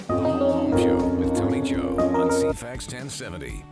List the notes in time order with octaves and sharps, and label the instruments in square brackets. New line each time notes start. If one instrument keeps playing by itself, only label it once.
[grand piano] F2 F3 C#4 F4 [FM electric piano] D#5
[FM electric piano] D#4
C#4
C#4
D#4
[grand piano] F2 F3 C#4 F4 [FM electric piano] A#4
[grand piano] F2 F3 C#4 F4
[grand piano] F2 F3 C#4 F4 [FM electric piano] D#5
[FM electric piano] A#4
A#4